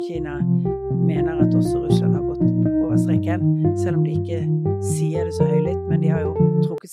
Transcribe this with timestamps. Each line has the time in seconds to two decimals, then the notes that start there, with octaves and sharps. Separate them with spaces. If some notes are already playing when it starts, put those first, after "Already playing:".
Already playing: F4
0.15 C2
0.40 C3 F3
0.65 C2 G4
0.91 C3 F3
1.16 C2 F4
1.40 A#2 F3 D#4
1.65 C2 F4
1.90 A#2 F3 G4
2.15 C2 F4
2.40 A#2 F3 D#4
2.65 C2 D#4
2.90 A#2 F3
3.16 G2
3.40 D#3
3.65 G2 F4
3.90 D#3
4.15 G2
4.41 D#3
4.66 G2 G4
4.90 D#3
5.15 F2 A4
5.40 D3 F3 A#4
5.65 F2 G4
5.90 D3 F3
6.15 F2 A4
6.25 G4
6.36 D3 F3 A4